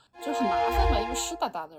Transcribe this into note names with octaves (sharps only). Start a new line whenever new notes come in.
F4 A#4 F5 G#5